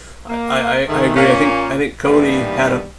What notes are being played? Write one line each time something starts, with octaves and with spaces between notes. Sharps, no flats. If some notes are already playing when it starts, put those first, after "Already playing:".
A#3
G#2 D#3 A3
A#2 A#3 C#4
G2 D#3 E3 G3 A#3 B3